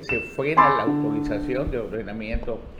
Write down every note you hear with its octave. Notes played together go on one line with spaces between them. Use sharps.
E7
G#5 B5 C6 D6 E6 A6
D3